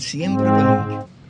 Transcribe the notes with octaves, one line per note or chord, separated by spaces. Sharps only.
G#2 C4